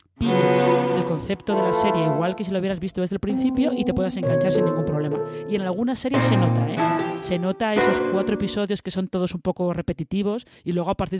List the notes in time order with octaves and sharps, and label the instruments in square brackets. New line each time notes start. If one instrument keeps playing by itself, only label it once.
[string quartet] C#3 F3 F#3 B3
[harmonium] E3 A3 E4 F4 A4
[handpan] C4
B3
B2 D#3 C#5
F4 A4 C5
A4
[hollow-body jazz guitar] A#2 A#3 C4 D#4 C5
E3 F3 E4
G4
A#3 D4 F#4 B4 C5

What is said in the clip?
pilles el concepto de la serie igual que si lo hubieras visto desde el principio y te puedas enganchar sin ningún problema. Y en algunas series se nota, ¿eh? Se nota esos cuatro episodios que son todos un poco repetitivos y luego a partir